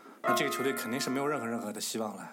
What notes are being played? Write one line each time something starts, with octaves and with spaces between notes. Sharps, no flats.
F4 D#5 E5